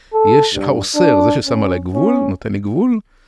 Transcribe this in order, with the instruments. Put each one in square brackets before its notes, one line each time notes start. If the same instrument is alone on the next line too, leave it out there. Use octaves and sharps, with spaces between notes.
[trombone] A4
G2
D4
C#4
C#4